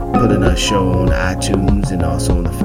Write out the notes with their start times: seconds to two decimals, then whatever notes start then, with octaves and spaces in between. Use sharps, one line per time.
0.14 B3 D#6
0.42 C5
0.67 B5
0.91 C#5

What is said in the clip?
put another show on iTunes and also on the